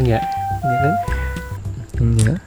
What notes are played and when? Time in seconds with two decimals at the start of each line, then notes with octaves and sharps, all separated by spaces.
0.11 G5
0.62 F5
1.03 B4